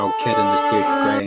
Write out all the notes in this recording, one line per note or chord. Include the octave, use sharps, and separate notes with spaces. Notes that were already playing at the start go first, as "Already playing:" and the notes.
Already playing: A4
D4
C#4